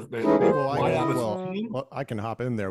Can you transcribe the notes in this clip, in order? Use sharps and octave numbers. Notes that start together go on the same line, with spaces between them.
E3 G#3 A3 C#4 D#4 E4
E3 F3 G3 A#3 G#4
C5
F#2 B2
E4 D#5
F#3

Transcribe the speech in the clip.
are they, they well, I can, well, well, I can hop in there.